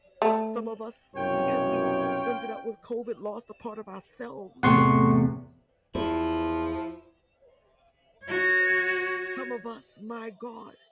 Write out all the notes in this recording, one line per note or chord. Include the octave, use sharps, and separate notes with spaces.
A3
C2 F#2 B2 C#4 F4 C#5 G5
E2 A2 C3 G4 F#5 C6 C#6
E2 F3 E4
F#4 C#5